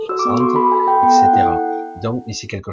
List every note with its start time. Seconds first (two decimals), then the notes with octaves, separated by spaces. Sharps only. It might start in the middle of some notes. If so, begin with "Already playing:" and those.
Already playing: A4
0.09 F#4 E6
0.19 D6
0.25 B3 C#6
0.40 F#4 C6
0.55 A4 B5
0.71 A4 G#5
0.87 A4 G5
1.03 B3 G5
1.18 A4 F#5
1.33 E4 F#5